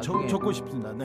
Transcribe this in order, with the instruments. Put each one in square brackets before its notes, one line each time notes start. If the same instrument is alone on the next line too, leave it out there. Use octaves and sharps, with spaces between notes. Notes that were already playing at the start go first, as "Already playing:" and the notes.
Already playing: [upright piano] E2
G3 C6
B2 D6